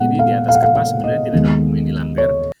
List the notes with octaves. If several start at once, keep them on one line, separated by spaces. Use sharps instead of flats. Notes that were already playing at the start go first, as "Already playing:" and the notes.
Already playing: A#2 G#3 B3 F#5
F5
F5
F#5
F5
F5
D#5
D#2 D#3 G#3 B3
C#5